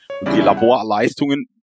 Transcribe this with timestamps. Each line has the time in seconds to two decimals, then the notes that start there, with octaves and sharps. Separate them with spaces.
0.10 C#5
0.26 E2 C#3 G3 C#4 E4 D5
0.41 E5
0.57 F#5